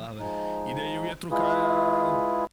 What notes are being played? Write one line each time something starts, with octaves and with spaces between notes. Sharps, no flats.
F3 G#3 D#4
G#3 E4 F4 G#4 B4